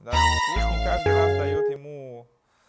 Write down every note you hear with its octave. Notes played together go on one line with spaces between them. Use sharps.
D#2 A#5 B5 A#6
A1 F5
F#2 G#4